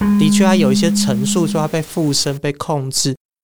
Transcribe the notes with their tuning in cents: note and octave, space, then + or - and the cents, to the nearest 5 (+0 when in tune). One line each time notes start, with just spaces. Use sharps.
G#3 -30